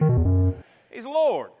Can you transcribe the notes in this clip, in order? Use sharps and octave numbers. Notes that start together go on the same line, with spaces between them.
D#3
B2
E2
F#2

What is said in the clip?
amen. He's Lord.